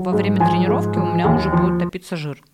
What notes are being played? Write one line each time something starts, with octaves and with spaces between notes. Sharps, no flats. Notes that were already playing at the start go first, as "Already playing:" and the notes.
Already playing: F#3
G#2
F3 G#5
G#2
F3
D#2
F3